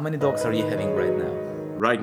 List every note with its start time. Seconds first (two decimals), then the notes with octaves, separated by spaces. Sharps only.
0.21 G#2 B4 D#5
0.41 B4
0.46 D#3
0.59 B4
0.72 G#2
0.77 G#4 C#5
0.96 F#3 B4 D#5
1.21 G#2
1.47 D#3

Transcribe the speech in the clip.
many dogs are you having right now? Right